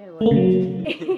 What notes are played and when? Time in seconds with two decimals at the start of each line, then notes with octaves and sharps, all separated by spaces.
0.21 A3
0.26 A#3
0.31 C#3
0.36 F#3